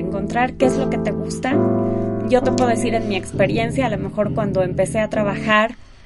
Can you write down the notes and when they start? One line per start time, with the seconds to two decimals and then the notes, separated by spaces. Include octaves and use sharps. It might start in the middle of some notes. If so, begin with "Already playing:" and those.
Already playing: F2 E3 A3 E4 G4
0.60 F2 E3 A3 E4 G4
1.51 A2 G3 B3 F4
2.41 A2 G3 B3 F4
3.32 F1 E2 D3
4.23 F1 E2 D3
5.13 F2 D3 A3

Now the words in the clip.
encontrar qué es lo que te gusta. Yo te puedo decir en mi experiencia, a lo mejor cuando empecé a trabajar